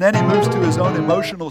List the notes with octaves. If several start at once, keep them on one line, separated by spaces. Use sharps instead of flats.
C3 F3 G#3
G#4 D#5
B2 A#3
G#2 B2 D#3
D3 D#3 G#3
E5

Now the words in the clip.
then he moves to his own emotional